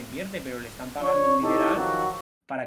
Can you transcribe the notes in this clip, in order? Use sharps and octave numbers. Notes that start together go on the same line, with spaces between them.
F3 D4 C#5
D#4 E4 G4 A4 C#5
D#3 F3 F#3 F#4